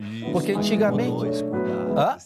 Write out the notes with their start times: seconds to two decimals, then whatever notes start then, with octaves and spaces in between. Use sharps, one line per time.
0.22 D3 F#3 B3 E4
0.55 E3 G#3 B3
0.88 B2 F#3 B3 D4 G#4
1.20 A3 D4 A4 C#5
1.52 A2 F#3 B3 F#4 B4
1.85 E3 G#3 B3 E4